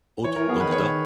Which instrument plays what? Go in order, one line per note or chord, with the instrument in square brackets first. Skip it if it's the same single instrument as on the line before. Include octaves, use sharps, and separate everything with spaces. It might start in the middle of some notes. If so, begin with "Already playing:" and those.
[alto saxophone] E3 [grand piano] C#5
[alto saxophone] E3 [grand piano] A#4
[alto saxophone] B3 [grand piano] G#4
[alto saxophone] D#3 [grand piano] B4
[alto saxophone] D#3 [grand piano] C#5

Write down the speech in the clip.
autres candidats.